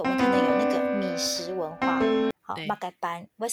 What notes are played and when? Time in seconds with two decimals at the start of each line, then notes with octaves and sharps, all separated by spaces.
0.04 C4
0.19 B3
0.33 D4
0.48 D4
1.82 C4
2.00 A3